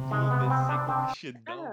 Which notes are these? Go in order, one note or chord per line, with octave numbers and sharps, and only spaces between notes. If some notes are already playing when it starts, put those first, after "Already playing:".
Already playing: C3
G#3
B3
C4
D4
C4